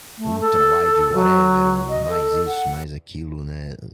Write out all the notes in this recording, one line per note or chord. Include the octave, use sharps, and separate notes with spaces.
A3
A4
F#3
D#5
A4
F#5